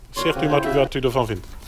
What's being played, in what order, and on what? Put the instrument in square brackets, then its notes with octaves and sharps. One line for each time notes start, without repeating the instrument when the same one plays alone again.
[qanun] F#4 A#4 D5 [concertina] C#5 C6
[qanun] C#3 C#5 F#5 [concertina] C4
[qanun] E4 G5 [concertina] C5
[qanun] C#3 F#4 [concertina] E5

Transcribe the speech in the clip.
Zegt u maar wat u ervan vindt.